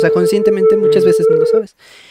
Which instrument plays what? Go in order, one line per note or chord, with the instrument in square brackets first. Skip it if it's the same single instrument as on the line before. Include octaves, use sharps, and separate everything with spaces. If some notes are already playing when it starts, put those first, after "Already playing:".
Already playing: [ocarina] A4
A#4
A4